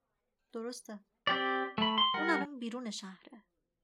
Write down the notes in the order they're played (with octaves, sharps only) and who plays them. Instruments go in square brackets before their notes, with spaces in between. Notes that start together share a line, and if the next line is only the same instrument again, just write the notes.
[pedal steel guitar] C4 G4 D5
A3 B5
C6
G3 A#4 F#5